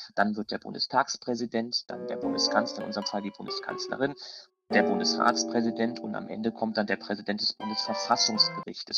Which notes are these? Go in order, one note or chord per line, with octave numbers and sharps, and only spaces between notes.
B2
A#3 C#4 C5
D4
C#5
B5
G4
F#4
A#3 E4 G4 G#4 D5 F#5
C5 G5 B5
B4 D5 A#5
F5
E3 C5